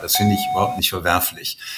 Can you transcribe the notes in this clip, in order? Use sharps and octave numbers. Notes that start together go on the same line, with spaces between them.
F#5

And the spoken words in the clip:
Das finde ich überhaupt nicht verwerflich.